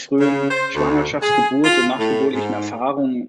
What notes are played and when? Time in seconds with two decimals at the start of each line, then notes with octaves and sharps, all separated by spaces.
0.19 C#3
0.49 C5
0.75 D2
1.22 G#4
1.64 F4
1.98 A2
2.33 G#2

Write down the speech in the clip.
frühen Schwangerschafts-, Geburts- und nachgeburtlichen Erfahrungen